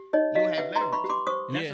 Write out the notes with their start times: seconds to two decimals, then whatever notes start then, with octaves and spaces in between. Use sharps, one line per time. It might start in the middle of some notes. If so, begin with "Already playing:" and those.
Already playing: G4
0.13 D#4 C#5 D#5
0.35 G4 D#5 F5
0.58 B4 E5 F#5
0.76 A#5 C6
0.81 B4
0.92 B5 C#6
1.04 G4
1.09 C6 D6
1.27 C5 C#6 D#6